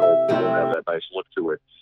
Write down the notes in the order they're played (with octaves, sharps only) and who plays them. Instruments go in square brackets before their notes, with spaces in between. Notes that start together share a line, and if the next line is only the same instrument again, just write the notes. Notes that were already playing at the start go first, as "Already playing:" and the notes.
Already playing: [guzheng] C3 E4 A4 E5
C3 A3 C4 E4